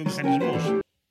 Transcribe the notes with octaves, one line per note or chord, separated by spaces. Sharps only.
F#3
C#4 A#4 G5
F#3 A#3 F#4 B4 C5
D3 E3 D4 A4
A2 A3 G4